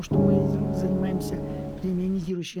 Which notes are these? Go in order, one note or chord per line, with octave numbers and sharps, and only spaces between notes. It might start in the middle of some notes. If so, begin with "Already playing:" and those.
D2 G#2 G3 C#4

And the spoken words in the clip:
что мы занимаемся ионизирующей